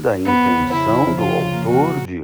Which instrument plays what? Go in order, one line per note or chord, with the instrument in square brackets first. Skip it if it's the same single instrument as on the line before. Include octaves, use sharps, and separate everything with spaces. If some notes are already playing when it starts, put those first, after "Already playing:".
[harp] F2 [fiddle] B3
[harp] F2
C#3
[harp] C#3 [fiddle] E4
[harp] F3
A#3
[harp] C#3 [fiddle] F4
[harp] A#3
A#3
[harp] A#3 [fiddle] F#4